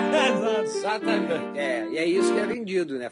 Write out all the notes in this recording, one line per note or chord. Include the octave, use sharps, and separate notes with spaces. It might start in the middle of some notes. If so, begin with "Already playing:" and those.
Already playing: G3 A#3 D4
C5
A4
G4
G3 A#3 D4 E4
D4
E4
G3 A#3 D4 F4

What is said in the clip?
Exato. Exatamente. É, e é isso que é vendido, né?